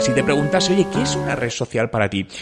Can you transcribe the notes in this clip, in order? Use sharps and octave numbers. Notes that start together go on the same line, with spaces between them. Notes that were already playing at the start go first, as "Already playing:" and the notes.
Already playing: A3 C#5
G3
G3
D2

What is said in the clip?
Si te preguntas, oye, ¿qué es una red social para ti?